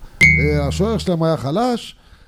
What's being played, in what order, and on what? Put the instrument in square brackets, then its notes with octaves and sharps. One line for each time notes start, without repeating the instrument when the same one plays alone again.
[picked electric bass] D#2 D#3 F#3 [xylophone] C7 C#7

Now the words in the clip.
אה, השוער שלהם היה חלש,